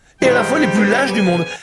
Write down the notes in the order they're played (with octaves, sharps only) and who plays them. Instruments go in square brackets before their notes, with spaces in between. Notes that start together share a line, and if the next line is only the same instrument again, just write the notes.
[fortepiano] F2 D#3 [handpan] A#2 G#4 C5 [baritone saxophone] G3 [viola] G5
[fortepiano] D3 B3
[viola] G#5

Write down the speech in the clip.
et à la fois les plus lâches du monde.